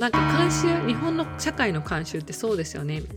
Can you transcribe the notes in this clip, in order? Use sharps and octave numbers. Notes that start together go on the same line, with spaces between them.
D2 D#4 B5 C#6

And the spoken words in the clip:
なんか慣習日本の社会の慣習ってそうですよね。